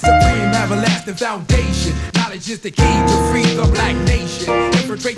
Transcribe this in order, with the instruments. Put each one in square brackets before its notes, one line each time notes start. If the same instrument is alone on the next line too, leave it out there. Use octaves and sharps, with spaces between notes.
[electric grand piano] F5
[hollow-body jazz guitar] B2 E3 [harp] D#3 A#4 A5
[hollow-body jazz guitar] F4 A#4 [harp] D5